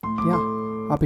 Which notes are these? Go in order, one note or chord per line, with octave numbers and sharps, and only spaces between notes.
A2 C6
A2 D6
A3 C6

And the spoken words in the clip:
ja, habe